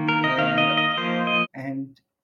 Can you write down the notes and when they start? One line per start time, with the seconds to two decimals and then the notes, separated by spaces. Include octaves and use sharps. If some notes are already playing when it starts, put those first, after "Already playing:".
Already playing: D#3 A#3
0.09 A#4
0.24 D#5
0.38 D#3 A#3 F5
0.58 D#5
0.77 D#5
0.97 F3 A#3 C5
1.27 D#5